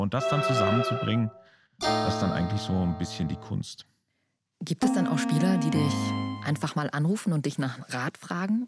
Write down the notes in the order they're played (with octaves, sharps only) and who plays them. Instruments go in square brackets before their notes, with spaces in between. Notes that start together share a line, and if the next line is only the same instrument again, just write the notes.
[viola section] F#3 G4 E5
[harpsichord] A2 D#4 F4 D6
[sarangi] A#3 [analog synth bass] C4
[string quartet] G#2 C6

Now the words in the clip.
Und das dann zusammenzubringen, das ist dann eigentlich so ein bisschen die Kunst. Gibt es dann auch Spieler, die dich einfach mal anrufen und dich nach Rat fragen?